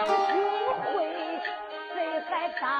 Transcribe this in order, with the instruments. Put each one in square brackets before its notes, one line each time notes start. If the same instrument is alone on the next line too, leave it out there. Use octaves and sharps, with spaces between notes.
[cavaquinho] G4 F5 B5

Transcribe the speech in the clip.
雄会谁还当